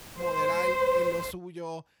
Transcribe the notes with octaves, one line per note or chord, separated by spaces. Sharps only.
C5